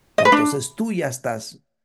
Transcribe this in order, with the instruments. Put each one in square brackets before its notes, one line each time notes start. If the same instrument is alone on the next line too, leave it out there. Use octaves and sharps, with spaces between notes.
[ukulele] D#5
B4
D4